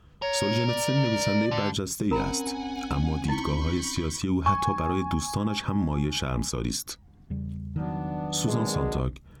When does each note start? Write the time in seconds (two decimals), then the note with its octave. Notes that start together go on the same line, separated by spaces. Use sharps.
0.22 A#4 C#5
0.67 D5
1.51 D3
2.11 C4 C#4 A#4 F#5 G#5 A#5 B5
3.28 D#4 E4 B5 C#6 G6
4.46 G#5 C#6
7.30 E2 C#3 G3
7.76 D#3 F#3 B3 D4
8.45 G#1 G#3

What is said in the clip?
سولجنتسین نویسنده برجسته ای است اما دیدگاه های سیاسی او حتی برای دوستانش هم مایه شرمساری است. سوزان سانتاگ